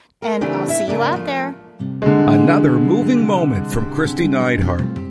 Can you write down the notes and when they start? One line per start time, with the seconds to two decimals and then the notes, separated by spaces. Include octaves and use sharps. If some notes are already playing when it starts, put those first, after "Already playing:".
0.22 A#4
0.41 C#3 E3 A3 C4 D4 G4
0.68 E4 E5
0.88 C#3 A3 A#3 D4
1.13 F3 A3
2.02 D3 G#3